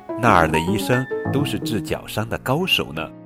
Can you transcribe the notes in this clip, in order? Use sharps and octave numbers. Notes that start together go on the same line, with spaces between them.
E4
D2
D#2
A#5
G3
C#4
A6
A4
A1
C2
D#3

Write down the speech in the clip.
那儿的医生都是治脚伤的高手呢。”